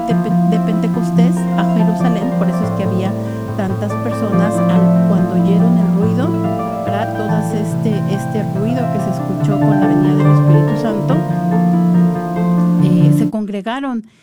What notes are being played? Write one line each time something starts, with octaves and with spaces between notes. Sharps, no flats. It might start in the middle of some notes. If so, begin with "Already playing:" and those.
Already playing: A#3 E4 F5
F3
F3
C4 E5
E4
F3
F3
C4 A#4
C5 F5
E4 E5
F5
F3 A5
F3 D5
G3 A#4
C5
C4 E5
D5
A2 C5
A2
G3 A#4
C4
A2
A2
A3 D5
C4 D5
F3 D5
C5
E4 D5
A3 E5
C4
F3
E4
G3
A#3
A2
E4
E5
G3 F5
D5
A#3
E5
A2 F5
G5
E4
G5
E3 A5
A3
C3
C4
E3 G5
A3
C3 E5
F5
C4
E5
G3
D4
D3 E5
F5
D3 A5
G5
G3 A4
D4 A#4
C5
D3 D5
C5
D3
A4
A#3 A#4
E4
F3 A#4
F3
A#3 A4
E4
F3 A#4
F3
A3 C5
D4
D3
D3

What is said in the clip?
de, Pentecostés a Jerusalén. Por eso es que había tantas personas al, cuando oyeron el ruido, ¿verdad? Todas este, este ruido que se escuchó con la venida del Espíritu Santo, eh, se congregaron